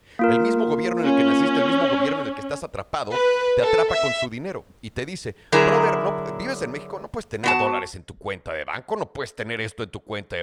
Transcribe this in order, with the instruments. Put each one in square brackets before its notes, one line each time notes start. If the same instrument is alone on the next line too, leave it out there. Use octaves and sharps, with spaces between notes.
[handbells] A#3 F4 A#4
[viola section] C#4
[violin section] B4
A4
E5
[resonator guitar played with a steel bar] D3 F#3 E4 G#4 A#4
B3 F#4 A5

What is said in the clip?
El mismo gobierno en el que naciste, el mismo gobierno en el que estás atrapado, te atrapa con su dinero y te dice, brother, no, vives en México, no puedes tener dólares en tu cuenta de banco, no puedes tener esto en tu cuenta de